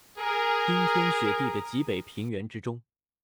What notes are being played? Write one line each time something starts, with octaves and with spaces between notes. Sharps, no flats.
G#4 A#4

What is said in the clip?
冰天雪地的极北平原之中，